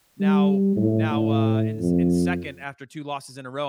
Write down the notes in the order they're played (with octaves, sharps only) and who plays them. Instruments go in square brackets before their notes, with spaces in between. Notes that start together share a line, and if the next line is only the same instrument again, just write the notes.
[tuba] G3
A2
A2
F2